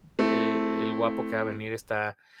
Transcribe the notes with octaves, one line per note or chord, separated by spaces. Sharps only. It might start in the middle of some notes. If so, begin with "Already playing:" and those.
A3 C4 E4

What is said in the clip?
eh, el guapo que va a venir está.